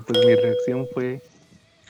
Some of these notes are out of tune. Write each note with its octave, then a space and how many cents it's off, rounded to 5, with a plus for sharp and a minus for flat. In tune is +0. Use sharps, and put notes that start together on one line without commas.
B4 +0